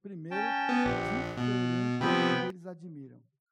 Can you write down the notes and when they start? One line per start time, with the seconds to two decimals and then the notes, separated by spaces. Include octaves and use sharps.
0.31 C#4 G5 A5
0.69 B3
0.85 A#1 G4 F#5
1.37 B2 F#6
2.01 C3 F3 B3 G5 B5